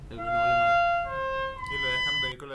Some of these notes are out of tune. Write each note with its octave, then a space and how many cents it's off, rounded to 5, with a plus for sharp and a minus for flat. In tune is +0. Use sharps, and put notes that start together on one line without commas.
F5 -20
C5 +30
B5 +25